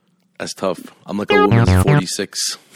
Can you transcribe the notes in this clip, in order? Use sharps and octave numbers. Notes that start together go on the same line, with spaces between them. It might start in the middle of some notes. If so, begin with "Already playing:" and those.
G#4
A#2
F#2
D3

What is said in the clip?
That's tough. I'm like a woman's 46.